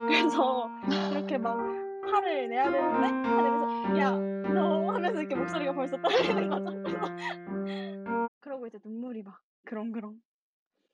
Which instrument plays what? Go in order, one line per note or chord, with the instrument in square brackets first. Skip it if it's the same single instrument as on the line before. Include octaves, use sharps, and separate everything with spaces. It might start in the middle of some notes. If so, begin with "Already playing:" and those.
Already playing: [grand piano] A#3
G3
A#3
G4
G4
F4
D#4
A#3
C4
A#3
G3
G3
F3
F3
G3
F3
G3
A#3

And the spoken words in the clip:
그래서 이렇게 막 화를 내야 되는데, 화 내면서, 야, 너 하면서 이렇게 목소리가 벌써 떨리는 거죠. 그래서 그러고 이제 눈물이 막 그렁그렁.